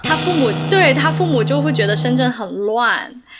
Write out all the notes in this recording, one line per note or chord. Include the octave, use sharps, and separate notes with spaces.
D#3 B3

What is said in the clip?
他父母对他父母就会觉得深圳很乱，